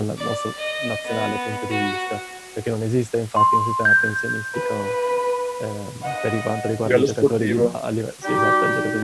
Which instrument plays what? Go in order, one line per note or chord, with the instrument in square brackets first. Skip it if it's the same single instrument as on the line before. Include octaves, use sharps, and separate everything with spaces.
[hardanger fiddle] D5
D#5
B3
F#4
[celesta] C6
G6
[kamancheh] B4
D#5 F#5
[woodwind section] G3 D#4 F#4 G4